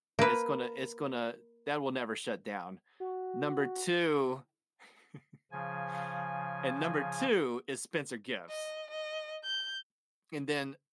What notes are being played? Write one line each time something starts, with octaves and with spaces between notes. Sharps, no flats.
A#3 B4
F#4
C#3 F3 G#5
D#5
D#5
G6